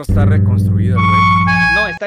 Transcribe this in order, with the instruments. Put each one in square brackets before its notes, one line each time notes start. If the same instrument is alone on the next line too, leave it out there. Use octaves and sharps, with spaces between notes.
[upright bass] A#1 F3 [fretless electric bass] G2
[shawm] C#6
G#5